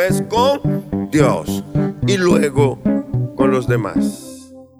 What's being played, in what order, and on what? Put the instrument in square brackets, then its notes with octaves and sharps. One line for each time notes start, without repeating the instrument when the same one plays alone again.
[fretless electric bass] D3 G3
G2
D3 G3
G2
D3 G3
G2
D3 G3
B2
G#3 C#4
B2
G#3 C#4
B2
G#3 C#4
B2
G#3 C#4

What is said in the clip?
es con Dios y luego con los demás.